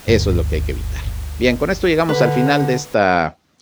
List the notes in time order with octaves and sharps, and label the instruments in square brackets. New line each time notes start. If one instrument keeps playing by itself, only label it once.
[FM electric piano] G1 D2
[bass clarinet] D3 [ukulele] B4